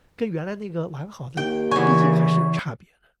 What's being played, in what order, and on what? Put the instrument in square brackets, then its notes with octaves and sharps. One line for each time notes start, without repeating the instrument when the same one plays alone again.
[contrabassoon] D#2 [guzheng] G5
[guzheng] E2 G#5 [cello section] C#3 E3 [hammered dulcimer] C#5